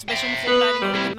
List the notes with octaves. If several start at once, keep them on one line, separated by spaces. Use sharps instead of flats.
E5 G5
B3 B4
G3
C3 E4